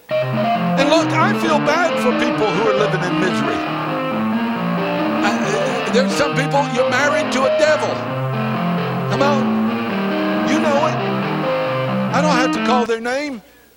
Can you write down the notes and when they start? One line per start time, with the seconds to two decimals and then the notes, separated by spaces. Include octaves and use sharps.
0.11 C3 D#5
0.33 A3 D#5
0.44 F5
0.55 F3
0.77 D#4 D5
1.00 C3
1.21 A3
1.34 A4
1.44 D3 A#4
1.66 C4 A#4
1.89 A3 C5
2.11 D#4 D5
2.34 D3
2.42 A4
2.54 C4 A#4
2.66 C5
2.77 D#3 D5
3.00 C4
3.11 D#4
3.22 A3
3.44 D#4 F4
3.67 D#3
3.88 C4
4.11 A2
4.33 A#3
4.55 F3
4.77 D4 G4
4.99 A2 D#4
5.17 D#4
5.22 A#3 F4
5.44 D#3 G4
5.54 D5
5.62 C5
5.67 C4 A#4
5.77 A4
5.89 G3
6.10 D#4 A#4
6.33 D#3
6.55 C4
6.77 A#2 C5
6.99 C4
7.11 D#5
7.22 A3
7.44 A#2 D#5
7.66 A#2
7.88 C4
8.10 C3
8.33 A3
8.55 F3
8.77 C3 A4
8.99 C3
9.11 G4
9.22 A3
9.44 A2
9.66 A#3
9.89 G3
10.11 D#4
10.32 A2
10.55 A#3
10.77 C3 F4
10.99 G3 G4
11.22 D#3 A4
11.44 C4 C5
11.66 C3
11.88 G3
12.10 F3
12.33 D#4
12.55 A3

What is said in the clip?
And look, I feel bad for people who are living in misery. I, uh, there's some people, you're married to a devil. Come on. You know it. I don't have to call their name.